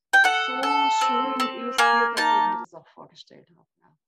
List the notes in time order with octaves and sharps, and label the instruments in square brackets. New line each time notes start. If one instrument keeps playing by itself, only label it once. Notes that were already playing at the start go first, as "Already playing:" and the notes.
[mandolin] G5
A4 F#5
A4
C4
C4
A#3 G#5
D#4 A5